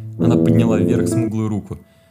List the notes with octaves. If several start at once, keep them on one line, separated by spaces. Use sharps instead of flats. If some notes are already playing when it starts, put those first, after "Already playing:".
Already playing: A2
E2 F3 A#3 E4
F2 A2
A#3 E4